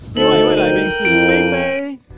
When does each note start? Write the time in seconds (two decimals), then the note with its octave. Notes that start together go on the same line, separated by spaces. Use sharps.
0.17 D2 D#4 A4 C5 F#7
0.57 A#4 G5 D#7
1.05 F2 E4 D7